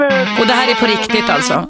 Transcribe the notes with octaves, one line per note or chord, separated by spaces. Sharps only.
G3
F#3
G#3
A3
A#3
C4
B3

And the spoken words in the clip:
Eh, Och det här är på riktigt alltså?